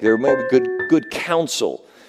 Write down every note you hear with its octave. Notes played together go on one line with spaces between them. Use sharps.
A6
C5
F#4
A6